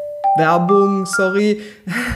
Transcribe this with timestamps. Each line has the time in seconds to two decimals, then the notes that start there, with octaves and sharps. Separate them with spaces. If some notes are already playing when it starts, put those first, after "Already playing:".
Already playing: D5
0.24 G5
0.69 D6
1.13 F6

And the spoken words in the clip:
Werbung, sorry,